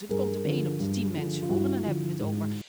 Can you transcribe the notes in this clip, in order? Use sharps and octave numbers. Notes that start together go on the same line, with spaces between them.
G2 G#4 A#4
D3 F3
G2
D3 F3
F4
G2 E4 F#4
D3 F3
G#2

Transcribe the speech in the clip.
Het komt op 1 op de 10 mensen voor. En dan hebben we het over